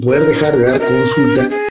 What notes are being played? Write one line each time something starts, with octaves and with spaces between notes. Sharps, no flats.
A#4
G4
G#4
A#4
G4
G#4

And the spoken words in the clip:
poder dejar de dar consulta,